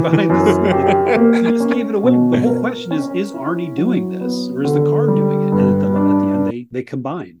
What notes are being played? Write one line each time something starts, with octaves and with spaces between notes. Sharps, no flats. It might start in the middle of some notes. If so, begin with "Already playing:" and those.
Already playing: E3
F#2
G4
A#3
C#4
B2
A#4
C#4
E4
F#3
B3
D3
G3
G2
D4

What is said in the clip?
behind the seat. Like he just gave it away. The whole question is: Is Arnie doing this, or is the car doing it? And at the at the end, they they combine.